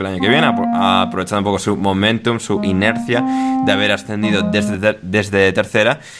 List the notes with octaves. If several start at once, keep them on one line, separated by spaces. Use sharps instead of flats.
C4
A#3
G#3
A#3
C4
G#3
F3
G#3